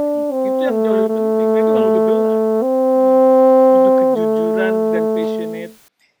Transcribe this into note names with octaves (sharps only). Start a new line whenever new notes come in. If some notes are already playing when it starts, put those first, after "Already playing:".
Already playing: D4
C4
A3
A3
C4
A3